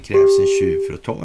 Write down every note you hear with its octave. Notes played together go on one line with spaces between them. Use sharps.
G4